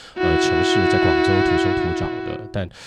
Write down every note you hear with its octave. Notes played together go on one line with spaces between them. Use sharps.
E4 F#4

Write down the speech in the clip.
呃城市，在广州土生土长的，但